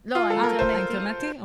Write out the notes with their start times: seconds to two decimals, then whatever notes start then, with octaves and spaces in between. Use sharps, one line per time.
0.15 F4
0.30 A4
0.43 A#4
0.59 C5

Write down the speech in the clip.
לא, אה, האינטרנטי. האינטרנטי?